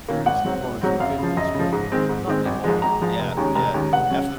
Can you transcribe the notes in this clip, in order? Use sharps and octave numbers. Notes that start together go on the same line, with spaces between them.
D#3 A#3 C#4
G#1 F#5
G#2 F#3 C4
G#1
G#2 F#3 C4
F#2 F5
C#3 F3
F#2 D#5
C#3 F3
G#2
D#3 G#3 C4
G#2
D#3 G#3 C4
G#1
G#2 F3 G#3
G#1 A#5
G#2 F3 G#3
F1
D#2 D#3 G#3 C#4
F1 A#5
D#2 D#3 G#3 C#4
F1 F#5
C#3 F#3 C#4